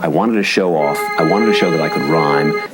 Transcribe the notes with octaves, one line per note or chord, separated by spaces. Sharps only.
G#4 C7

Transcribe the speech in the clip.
I wanted to show off. I wanted to show that I could rhyme.